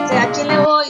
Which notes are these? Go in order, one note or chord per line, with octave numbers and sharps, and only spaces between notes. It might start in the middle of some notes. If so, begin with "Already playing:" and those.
Already playing: D4 F4
A#2 G#3
C3 G3